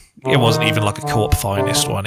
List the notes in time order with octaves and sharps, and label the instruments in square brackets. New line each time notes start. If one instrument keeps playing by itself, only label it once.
[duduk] C3
D3
[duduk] D#3 [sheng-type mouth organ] D#4
[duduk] D3
[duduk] C3 [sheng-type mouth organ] D4
[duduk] D3